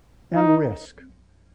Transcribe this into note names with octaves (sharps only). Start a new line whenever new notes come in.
D#4